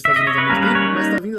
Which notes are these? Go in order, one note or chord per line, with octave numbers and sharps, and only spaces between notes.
E5
D#5
C#5
B4
G3 A#3 C#4 A#4
B4
C#5
D#4